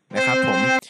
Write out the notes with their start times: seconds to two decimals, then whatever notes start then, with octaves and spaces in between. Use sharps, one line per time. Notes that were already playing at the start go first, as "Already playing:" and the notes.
0.15 C4 C5
0.51 C5